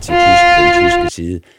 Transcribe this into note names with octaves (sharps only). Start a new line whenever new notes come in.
F4